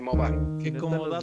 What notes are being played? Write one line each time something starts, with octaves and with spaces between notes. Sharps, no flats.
D2 D3 D#3